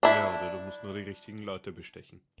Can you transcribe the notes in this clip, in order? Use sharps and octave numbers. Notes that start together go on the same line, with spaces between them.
D4 E4